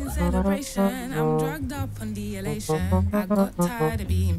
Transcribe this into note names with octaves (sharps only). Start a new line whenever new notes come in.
F3
F#3
G3
G3
D#3
D3
D#3
F#3
G#3
G#3
G3
F3
D#3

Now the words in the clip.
in celebration. I'm drugged up on the elation. I got tired of being